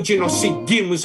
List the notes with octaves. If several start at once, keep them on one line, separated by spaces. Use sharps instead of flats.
C#4
D#4
F4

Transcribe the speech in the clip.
de nós seguirmos